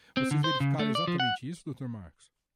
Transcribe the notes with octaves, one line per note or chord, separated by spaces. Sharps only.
C4
D3
C5
C#3
A3
D5
F3
F#5